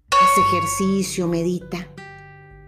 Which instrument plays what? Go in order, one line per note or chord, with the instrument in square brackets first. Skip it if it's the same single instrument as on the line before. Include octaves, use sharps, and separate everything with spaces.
[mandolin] C#5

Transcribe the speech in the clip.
Haz ejercicio, medita.